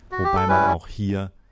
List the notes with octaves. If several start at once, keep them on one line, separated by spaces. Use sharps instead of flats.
F#4
G4
A4
G3 C#4 E4 B4